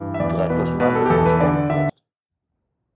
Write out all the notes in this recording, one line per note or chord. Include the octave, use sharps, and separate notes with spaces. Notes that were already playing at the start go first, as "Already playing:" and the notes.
Already playing: G2 E3
E5
E2 D5
B2 B4
B2 B4
A4
G4
E2 A4
B4
D3 D5
D3 E5